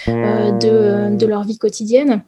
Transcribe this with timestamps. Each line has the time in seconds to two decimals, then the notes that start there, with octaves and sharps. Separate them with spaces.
0.07 A#2